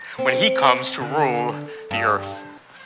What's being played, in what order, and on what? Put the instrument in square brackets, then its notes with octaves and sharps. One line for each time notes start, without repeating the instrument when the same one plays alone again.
[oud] C4
D3
G2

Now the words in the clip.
when he comes to rule the earth.